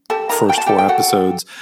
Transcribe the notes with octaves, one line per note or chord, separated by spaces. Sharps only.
G4 A4 A5
D#4 A#4 A#5
F#4 G5
A5
G4 A4 G5
G5
F#4 A4 F#5
A4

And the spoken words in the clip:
first four episodes